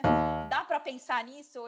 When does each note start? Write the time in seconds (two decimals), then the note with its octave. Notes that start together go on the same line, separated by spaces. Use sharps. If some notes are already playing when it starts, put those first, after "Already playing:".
0.04 D#2